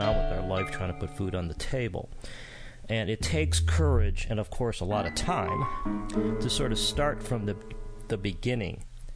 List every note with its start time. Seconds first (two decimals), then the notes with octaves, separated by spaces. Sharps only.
0.01 D3 C#4 E5 G7
0.57 D#6 C7 D7
1.57 C#4
3.20 E2
4.91 D#2
5.05 B6
5.28 G4
5.48 C6
5.62 C#6
5.85 G#2
6.13 A2 G#3 A3 D#4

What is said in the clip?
on with our life trying to put food on the table. And it takes courage and, of course, a lot of time to sort of start from the the beginning